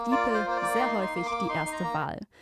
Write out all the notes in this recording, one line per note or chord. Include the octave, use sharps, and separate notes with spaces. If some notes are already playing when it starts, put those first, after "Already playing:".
Already playing: A#3
F4 D5
F4
C5
A#3 C5
D5
A#3
A#5
D#4 C6
D#4 C6
A#3
D6
A#3
D#4 C6
D#4
A#5
A#3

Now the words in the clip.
DeepL sehr häufig die erste Wahl.